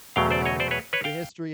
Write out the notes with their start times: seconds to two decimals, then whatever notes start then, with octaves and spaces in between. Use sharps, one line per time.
0.16 E2 B2 F#3 A3 F5 G5
0.31 C5 D5
0.45 C#5 D#5
0.60 C5 D5
0.71 B4 C#5
0.93 B4 C#5
1.04 F5 G5